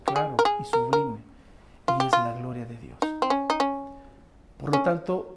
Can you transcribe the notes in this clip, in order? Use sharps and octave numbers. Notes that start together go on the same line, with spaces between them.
G4
G#4
A#4
G#4
A#4
A#4
F4
G4
F4
D#4
C4
C#4
D#4
C#4
C#4